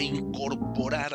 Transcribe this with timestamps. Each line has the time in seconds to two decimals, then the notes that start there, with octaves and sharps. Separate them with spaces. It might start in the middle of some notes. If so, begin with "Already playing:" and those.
Already playing: C#2 G4
0.11 G3
0.28 A1
0.45 A#3
0.61 A#1
0.78 A#1